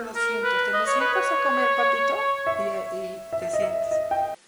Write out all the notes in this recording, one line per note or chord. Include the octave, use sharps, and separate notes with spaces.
A#4
B4
D#5
C#5
B4
C#5
E5
E5
D#5
E5
D#5
G5